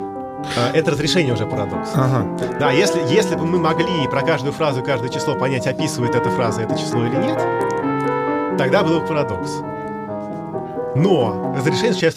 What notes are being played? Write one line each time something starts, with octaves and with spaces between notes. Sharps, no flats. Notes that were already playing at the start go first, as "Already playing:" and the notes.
Already playing: G2 G3 G4
C4
D3
C#3
G3
C#3 G#4
E3
C3
A3
D4
F3
B2 A4
B3
E4
F#3
F2 B4
F3
A#3
C3
C3
G#3
C#4 A#4
E3
G#2 A#4
F#3
G#2
D#3
G2 A#4
F#3
A3 G#4
D#3
A#2 G#4
C4
F4 A#4
G3
C#3 A4
B3
D4
F#3
F#2 A#4
G3
A#3 A#4
D3
G#2 A4
G#3
G#2 G#4
E3
B2 G4
B3
D4 F#4
F#3
C3
F#3